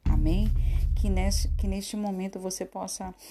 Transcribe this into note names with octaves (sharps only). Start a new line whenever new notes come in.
D1 B1